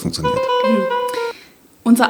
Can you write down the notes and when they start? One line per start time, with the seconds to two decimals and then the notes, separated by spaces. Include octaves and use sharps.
0.24 B4
0.36 C5
0.48 B4
0.64 C5
0.90 B4
1.16 A#4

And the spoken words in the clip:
funktioniert. Unser